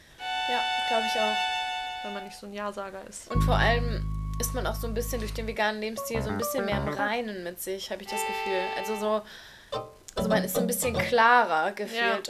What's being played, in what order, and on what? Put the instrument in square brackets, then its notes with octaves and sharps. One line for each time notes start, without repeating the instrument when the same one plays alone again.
[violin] F#5 A5
[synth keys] G#1 C#6
[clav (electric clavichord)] C#5
C2
G2
D5
G3
C#2
D3
C#4
[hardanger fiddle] G4 A4
[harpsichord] D#4 G4 A4 C5 D5
F#3 G3 A3 D4 A4 B4
D3 F#3 C4 D#4
D#3 F#3 G#3 A3 D4
E2 A5 D#6
D2 F3 C#5 F#5 D6